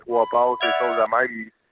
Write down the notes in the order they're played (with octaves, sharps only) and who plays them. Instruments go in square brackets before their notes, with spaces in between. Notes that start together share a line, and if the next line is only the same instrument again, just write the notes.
[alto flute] B5
[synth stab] D5 F6 G#6 [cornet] E5 [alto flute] F#5